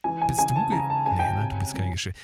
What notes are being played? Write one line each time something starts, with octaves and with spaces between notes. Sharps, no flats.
E3 G#5
G#5
C#3 G#5
A5
C#3 A#5
A5
C#3 G#5
G5
G#5
C3
F3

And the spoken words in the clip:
Bist du, Nee, ne, du bist kein Geschirr.